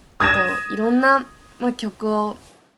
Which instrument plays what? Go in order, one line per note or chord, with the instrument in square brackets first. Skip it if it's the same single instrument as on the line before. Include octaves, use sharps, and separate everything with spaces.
[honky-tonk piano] D#6 G#6 A#6 E7